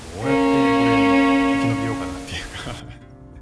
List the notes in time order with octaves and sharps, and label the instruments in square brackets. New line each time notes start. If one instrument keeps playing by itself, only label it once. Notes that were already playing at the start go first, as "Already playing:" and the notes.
[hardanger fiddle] A#3 C#4